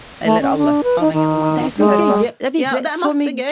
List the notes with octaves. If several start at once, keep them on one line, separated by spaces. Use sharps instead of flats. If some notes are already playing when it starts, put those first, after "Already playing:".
A3
C#4
D4
B4
D#4
D#3
G#3